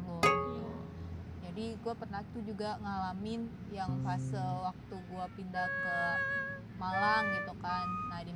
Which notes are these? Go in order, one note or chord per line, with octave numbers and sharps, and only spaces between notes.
G#4 C#5
C3
C#5
D5
D#6